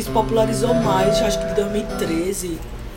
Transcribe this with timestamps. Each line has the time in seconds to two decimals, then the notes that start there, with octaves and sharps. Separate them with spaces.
0.06 C3
0.36 C3
0.67 E3
0.75 D3
0.82 C3 E3
0.97 E3 G3
1.89 G3 B3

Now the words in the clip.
isso popularizou mais, acho que de 2013,